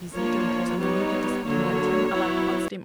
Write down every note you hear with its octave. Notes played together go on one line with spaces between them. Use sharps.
F3 A#3 D4 C#5
G3 B3 D#4 C#5
D3 F#3 A#3 C#5
F#3 B3 E4